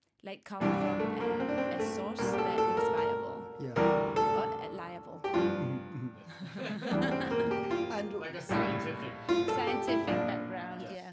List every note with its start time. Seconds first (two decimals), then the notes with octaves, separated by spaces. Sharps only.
0.60 C2 C3 E3 G3 D4
0.80 D4
1.00 A3
1.20 A#3
1.40 C4
1.48 D4
1.58 C4
1.79 A3
2.18 C2 A#2 G3 A#3
2.33 G4
2.38 A4
2.58 A4
2.77 A#4
2.97 A#4
3.76 D2 C3 E3 G3 A#4
4.16 A4
5.24 G4
5.34 G2 F3 F4
6.91 E2 E3 G3 D4
7.11 C4
7.31 A#3
7.51 G4
7.71 F4
8.49 A#1 A2 G3
9.29 F4
9.48 A4
9.67 G4
9.87 E4
10.07 A#1 A#2 F3 D4